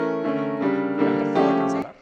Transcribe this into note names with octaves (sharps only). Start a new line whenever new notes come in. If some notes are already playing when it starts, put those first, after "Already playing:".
Already playing: E3 A3 C#4 A#4
D3 A3 C#4
C#3 G3 D4
D3 G3 A#3 D4
C#3 F3 A3 C#4 G4